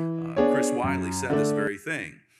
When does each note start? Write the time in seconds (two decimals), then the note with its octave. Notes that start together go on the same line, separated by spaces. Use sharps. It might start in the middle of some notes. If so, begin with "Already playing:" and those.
Already playing: E3
0.36 B3 D4 G#4 C#5
0.83 F#2
1.30 D3 A3 D4